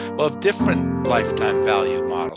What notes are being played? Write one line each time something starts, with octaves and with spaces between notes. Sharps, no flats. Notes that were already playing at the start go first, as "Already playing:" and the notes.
Already playing: G2 A#3 A#4
F2 C3 G3 A#3
C5
A4
G4
G4
G4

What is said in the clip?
We'll have different lifetime value model.